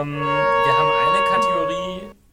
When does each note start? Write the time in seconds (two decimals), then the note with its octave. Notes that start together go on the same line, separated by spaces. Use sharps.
0.13 A#4 C#5